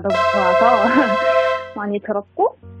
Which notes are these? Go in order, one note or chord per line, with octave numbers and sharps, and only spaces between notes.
C5 E5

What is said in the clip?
너무 좋아서 많이 들었고,